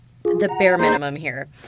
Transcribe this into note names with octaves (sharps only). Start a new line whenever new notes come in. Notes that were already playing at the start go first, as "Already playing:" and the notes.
F4 G#4
F#5 A#5
E2 A#3 D#4 G#4 C5 D#5